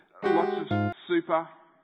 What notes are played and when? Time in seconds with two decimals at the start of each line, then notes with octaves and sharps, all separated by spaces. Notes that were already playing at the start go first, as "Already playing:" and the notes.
0.22 G#3 F#4 G4
0.71 G#2 F4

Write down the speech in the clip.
lots of super.